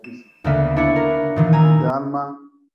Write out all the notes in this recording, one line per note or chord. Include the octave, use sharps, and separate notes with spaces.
E7
D2 C#3 A#3 B3 E5 F5
D4 E4 C#5 E5 F#5
A#4
A#2 D#3 E3
G#5 A#5 E6